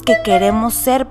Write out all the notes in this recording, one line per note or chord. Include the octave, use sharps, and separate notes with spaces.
E5
F5